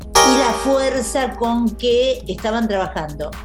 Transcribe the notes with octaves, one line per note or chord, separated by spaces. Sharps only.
G4 A#4 C#5 D#5 G5 G#5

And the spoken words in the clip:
y la fuerza con que estaban trabajando.